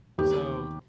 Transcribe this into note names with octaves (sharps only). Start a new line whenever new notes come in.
D#2 G4